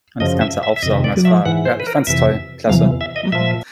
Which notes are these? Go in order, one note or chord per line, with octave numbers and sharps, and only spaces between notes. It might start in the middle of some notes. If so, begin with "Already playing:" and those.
F#2 C#3 F3 D#5
E5
E5
E5
F2 C3 D#3 D#5
D5
E5
G#2 E3 F#5
C5
B4
A#4
F2 C3 E3 E5
E2 C3 E3 F5
E5
D#5
A#2 F3 E5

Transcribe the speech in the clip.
Und das Ganze aufsaugen. Das genau. war, ja, ich fand's toll. Klasse. Mhm. mhm.